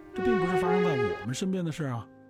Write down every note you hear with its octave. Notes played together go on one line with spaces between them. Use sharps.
F#4
G#4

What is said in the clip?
这并不是发生在我们身边的事啊。